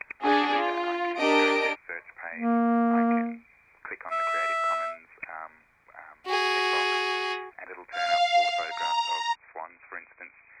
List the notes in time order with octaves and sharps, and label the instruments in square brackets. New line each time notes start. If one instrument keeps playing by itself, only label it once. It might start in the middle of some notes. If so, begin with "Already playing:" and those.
[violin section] D4 F#4 G#4
F4
D4 G4 A#4 D#5 D7
[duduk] A#3
[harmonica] E5
[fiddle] F#4 G#4
[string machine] F5
A#5